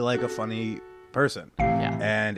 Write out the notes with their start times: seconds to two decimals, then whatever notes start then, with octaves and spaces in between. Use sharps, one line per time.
0.14 F#4 A4
1.59 G#1 A2 C3 E3 F5 C7